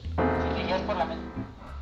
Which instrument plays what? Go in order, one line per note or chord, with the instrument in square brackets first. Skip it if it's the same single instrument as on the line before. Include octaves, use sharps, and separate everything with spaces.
[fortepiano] A1 B2 D#3 A3 C4 G#4